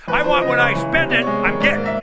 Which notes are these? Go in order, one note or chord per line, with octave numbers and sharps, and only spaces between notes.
E2 B4
F3 C5
C#3 D#5
C#2 C#5
E3
C3
B3 D5
G#3 C#5
D#3 C#5
G#2 D5
A#3
E5